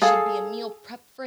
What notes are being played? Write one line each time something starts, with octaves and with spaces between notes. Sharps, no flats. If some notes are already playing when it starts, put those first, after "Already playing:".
G#4 A4 F5